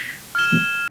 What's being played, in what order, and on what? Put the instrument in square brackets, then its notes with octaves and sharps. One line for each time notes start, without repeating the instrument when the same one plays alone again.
[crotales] F6 G#6 E7 G7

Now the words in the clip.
そう。